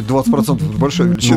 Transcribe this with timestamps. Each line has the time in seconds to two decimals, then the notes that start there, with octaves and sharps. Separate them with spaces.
0.26 A#3
0.37 A3
0.48 E3
0.59 D#3
0.76 E3
0.93 F3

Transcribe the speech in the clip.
будет 20% это большая величина.